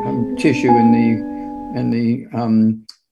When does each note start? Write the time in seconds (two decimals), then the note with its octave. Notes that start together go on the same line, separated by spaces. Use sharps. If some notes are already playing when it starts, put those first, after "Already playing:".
Already playing: G#3 A5
0.12 C4
0.31 B3
0.49 D4
0.68 B3 G#5
0.87 D4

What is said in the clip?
um, tissue in the in the um,